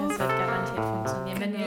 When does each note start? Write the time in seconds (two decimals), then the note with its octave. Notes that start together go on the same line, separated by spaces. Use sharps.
0.10 G#4
0.20 C3
0.29 A4
0.48 A#3
0.77 A2
1.05 C3